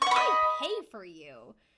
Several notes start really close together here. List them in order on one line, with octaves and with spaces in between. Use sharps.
C#6 F#5 B5 D#5